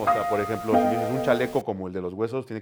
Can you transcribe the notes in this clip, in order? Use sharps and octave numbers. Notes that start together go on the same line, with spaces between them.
F5 D#6 A#6
B3 A4 D#5 F5 G5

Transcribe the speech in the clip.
o sea, por ejemplo, si me dices un chaleco como el de los huesos, tiene